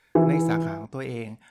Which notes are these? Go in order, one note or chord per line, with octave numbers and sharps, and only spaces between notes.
E3